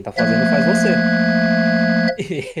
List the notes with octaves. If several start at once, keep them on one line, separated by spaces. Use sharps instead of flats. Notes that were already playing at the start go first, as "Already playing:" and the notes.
F3 A3 A#3 E5 F#6 G#6